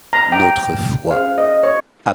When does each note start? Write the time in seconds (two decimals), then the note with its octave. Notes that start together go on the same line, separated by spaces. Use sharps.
0.13 A#5
0.32 G5
1.11 C#4 G#4 C5 F5
1.38 D#5
1.63 C#5